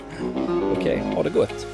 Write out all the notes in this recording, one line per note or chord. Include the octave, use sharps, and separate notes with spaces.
B1
C2
F3
G2
F#2
G#1
G#1